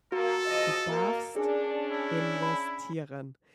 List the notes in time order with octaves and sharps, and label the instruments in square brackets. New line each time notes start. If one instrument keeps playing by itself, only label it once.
[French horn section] A#3 [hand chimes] F#4 [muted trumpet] A4
[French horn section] C#3 F3 D#5
A#3
[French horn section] C#4 D4 [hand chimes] G#4
[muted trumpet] E4
[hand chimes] B5